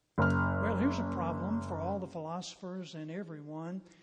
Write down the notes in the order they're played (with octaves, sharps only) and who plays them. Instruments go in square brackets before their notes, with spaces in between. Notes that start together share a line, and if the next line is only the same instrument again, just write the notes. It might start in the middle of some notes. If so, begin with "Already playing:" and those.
[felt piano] F#1 F6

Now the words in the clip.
Well, here's a problem for all the philosophers and everyone.